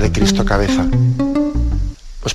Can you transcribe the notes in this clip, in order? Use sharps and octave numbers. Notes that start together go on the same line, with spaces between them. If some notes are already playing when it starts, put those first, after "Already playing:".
E2
G3
D#1
C4
B2
C#4
D4
A#1
F#1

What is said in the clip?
de Cristo cabeza. Pues